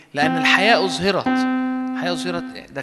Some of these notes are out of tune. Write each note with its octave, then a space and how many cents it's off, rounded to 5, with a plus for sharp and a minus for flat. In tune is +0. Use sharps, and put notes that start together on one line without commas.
C4 -10
C4 -30